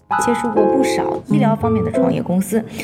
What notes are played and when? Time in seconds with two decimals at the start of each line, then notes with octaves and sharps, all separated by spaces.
0.11 G#5 A5 B5 D#6 E6 F#6
0.56 E4 F#4 A4 C5 G#5
1.31 D3 G#3
1.61 F2 A2 A4 D6
1.94 C4 B4 C5 E5